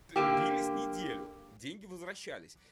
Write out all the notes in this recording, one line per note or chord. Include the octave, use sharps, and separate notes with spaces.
D3 A#3 G4